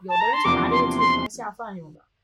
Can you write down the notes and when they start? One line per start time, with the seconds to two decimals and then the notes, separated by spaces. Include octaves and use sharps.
0.09 A5
0.21 A#5
0.33 C6
0.45 E2 C3 F3 A#3 D4 D6
0.71 C6
0.98 C6